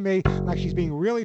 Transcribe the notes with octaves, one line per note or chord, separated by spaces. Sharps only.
F#1